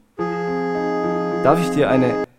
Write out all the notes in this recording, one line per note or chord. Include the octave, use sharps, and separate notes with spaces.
F3 G#4
C4
D#4
F3
F3
C4
D#4 G#4